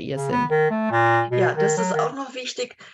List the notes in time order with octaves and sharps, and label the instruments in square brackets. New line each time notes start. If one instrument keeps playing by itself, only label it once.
[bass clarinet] C#3
B3
D#3
A3
A#2
B2
D#3
F#3
D#3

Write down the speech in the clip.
ihr sind? Ja, das ist auch noch wichtig.